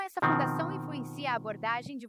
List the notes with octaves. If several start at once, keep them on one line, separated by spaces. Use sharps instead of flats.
B2 D#3 F3 C4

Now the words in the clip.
essa fundação influencia a abordagem de